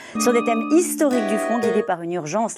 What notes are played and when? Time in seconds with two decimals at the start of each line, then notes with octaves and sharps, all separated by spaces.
0.15 G#2 A3 D4 D5 D#6
1.11 B3 E4 F#4 G4 C#5 D#5
1.63 G#3 A3 A#4